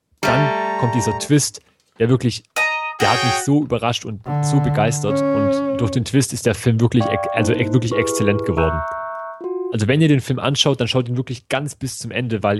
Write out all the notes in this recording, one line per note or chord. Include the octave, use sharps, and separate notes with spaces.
G3 A3 A#5
D#5 A#5
F#4 G#4 C#5 G5
D3
C#4
D5 F5 G5 C#6
A#3 D#4 E4 C5
E4 G4 G#4 B4 C#6
E5 A#5 C#6 E6 F#6 G6
F4 F#4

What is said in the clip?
dann kommt dieser Twist, der wirklich, der hat mich so überrascht und so begeistert. Und durch den Twist ist der Film wirklich, also wirklich exzellent geworden. Also wenn ihr den Film anschaut, dann schaut ihn wirklich ganz bis zum Ende, weil